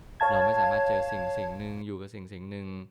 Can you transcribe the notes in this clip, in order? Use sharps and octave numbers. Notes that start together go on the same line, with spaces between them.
C#5 F5 A5 G#6